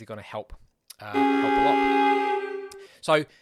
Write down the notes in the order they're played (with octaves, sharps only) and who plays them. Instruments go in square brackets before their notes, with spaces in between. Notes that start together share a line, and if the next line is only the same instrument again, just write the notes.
[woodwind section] C#4 [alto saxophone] G4 [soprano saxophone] G#4